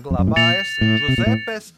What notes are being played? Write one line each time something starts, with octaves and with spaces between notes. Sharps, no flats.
F2
F#2
A2
A#2 A6 C#7 F7
A2
C3
A#2
A2